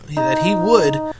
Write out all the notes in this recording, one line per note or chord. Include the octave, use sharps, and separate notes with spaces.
D#4